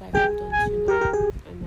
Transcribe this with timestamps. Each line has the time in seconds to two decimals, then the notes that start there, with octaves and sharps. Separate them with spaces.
0.15 G#4 G5
0.52 G#5
0.88 G4 A#4
1.01 G4
1.13 G#4